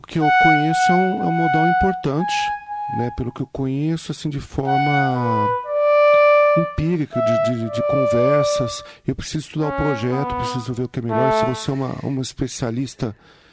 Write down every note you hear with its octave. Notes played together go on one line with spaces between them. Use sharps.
F#5
F#5
F#5
G#5
G#5
F#5
B4
D5
E5
D5
C#4
B3
A3